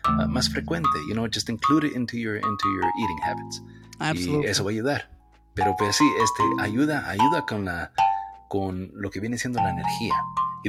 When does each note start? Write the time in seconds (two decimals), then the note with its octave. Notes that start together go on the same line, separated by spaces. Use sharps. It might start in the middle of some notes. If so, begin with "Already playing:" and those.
0.04 D#2 C#3 E3 A3 D6 E6
0.84 C#6 D#6
1.64 C#6 D#6
2.43 C#6 D#6
2.63 C#6 D#6
2.82 G#5 A#5
3.02 A5 B5
3.22 A2 E3 A3 C4 F4 G#5 A#5
5.61 F#5 G#5
5.80 A#5 C6
6.00 A#5 C6
6.20 B5 C#6
6.40 B2 G#3 C4 E4 A#5 C6
7.19 A5 B5
7.98 G5 A5
9.57 C3 F3 G#3 G5 A5
9.84 G#5 A#5
10.10 A#5 C6
10.37 C6 D6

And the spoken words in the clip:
uh, más frecuente. You know, just include it into your into your eating habits. Absolutely. Y eso va a ayudar. Pero pues sí, este, ayuda, ayuda con la, con lo que viene siendo la energía. Y